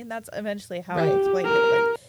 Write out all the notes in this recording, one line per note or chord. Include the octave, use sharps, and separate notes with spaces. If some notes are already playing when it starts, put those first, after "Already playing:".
G4
A#4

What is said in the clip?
And that's eventually how I explained it. Like,